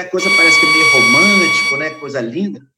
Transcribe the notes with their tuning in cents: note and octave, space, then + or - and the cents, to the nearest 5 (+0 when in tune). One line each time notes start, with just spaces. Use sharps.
C#6 +35